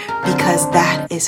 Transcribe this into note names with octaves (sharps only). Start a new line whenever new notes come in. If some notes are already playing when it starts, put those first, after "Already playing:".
Already playing: G#4
A#4
D3 F3 C4 C5
D4
D4
D3 F3 C4 D#4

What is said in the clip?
because that is